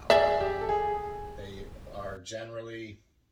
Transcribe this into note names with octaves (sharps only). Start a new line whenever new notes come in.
G#4 D5 E5
G4
A4
G#4